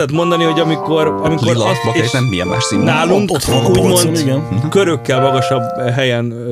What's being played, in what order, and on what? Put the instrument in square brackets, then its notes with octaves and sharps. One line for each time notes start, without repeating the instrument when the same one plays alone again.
[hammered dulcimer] F#4
G3
C6
B5
G2
F#5
[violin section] F4 A#4 B6
D6
[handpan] A4 C5
A3 B3
[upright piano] A#2 F7
[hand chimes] C5 F5 E6